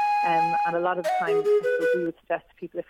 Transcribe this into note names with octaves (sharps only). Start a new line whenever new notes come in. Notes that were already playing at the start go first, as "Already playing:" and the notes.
Already playing: G#5
D#5
F#5
G#4
G#4
B4
B4